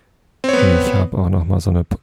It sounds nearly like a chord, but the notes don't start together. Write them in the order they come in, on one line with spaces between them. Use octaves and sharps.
C4 C#5 B3 B4